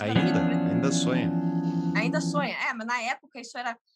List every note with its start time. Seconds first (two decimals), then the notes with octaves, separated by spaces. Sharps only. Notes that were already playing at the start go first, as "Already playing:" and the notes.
0.15 E3 F3 B3 C#4 D4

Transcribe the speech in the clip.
Ainda? Vida, ainda sonha. Ainda sonha, é, mas na época isso era,